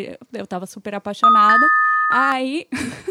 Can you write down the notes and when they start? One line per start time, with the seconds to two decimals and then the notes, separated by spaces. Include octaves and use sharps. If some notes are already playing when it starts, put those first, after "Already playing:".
1.24 D#6
1.49 A6
2.12 F6